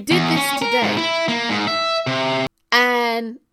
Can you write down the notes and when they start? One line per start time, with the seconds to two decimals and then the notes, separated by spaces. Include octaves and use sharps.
0.11 E2
0.36 C#4
0.62 A#4
0.82 G#2
0.97 E4
1.28 A#3
1.49 G#2
1.67 E5
2.07 C3